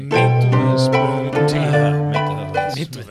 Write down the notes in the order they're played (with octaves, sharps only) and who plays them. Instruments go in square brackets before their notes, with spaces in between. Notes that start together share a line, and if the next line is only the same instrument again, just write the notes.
[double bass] B2 [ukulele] E4 A4 C5 G5
[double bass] C3 [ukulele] D4 G4 C5
[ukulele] A4 E5 G5 B5
[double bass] D3 [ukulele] D4 F4 A4
[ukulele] D4 F4 A4 D5
B4 E5 G5 B5
B4 D5 G5